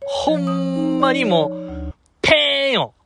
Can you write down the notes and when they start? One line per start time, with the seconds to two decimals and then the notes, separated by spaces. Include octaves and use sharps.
0.02 C#5
0.28 F3
0.47 D#6
0.76 D#4
1.00 D5
1.23 C#5
1.68 D2